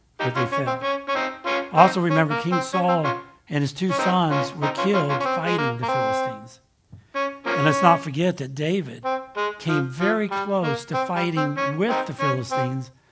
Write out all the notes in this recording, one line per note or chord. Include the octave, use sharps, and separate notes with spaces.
D#4 G4
C#4 F4
C#4
C4
C#4
C#4
C4 D#4
C#4 F4
C4 D#4
C#4
A#3
C4
C#4
C4
C#4 F4
C#4
C4 D#4
C#4 F4
C4 D#4
C#4 F4
C#4 F4
C#4 F4
C#4
C4
G#3
A#3
A#3
C4
C#4
F3 A#3 C#4
C4
G#3
F3
F3
G3
A#3
C4
G3
C4
C#4
C4 D#4
C#4
C4